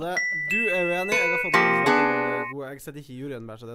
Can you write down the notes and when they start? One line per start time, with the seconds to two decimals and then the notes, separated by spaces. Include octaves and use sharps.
0.17 B6
0.51 E7
1.12 B4 C#7 D#7
1.54 F3 A#3 G4 C6 A#6 C#7
1.86 B3 D4 G#4